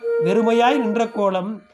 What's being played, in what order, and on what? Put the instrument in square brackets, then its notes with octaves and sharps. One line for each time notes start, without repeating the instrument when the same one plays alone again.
[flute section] A#4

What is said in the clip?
வெறுமையாய் நின்ற கோலம்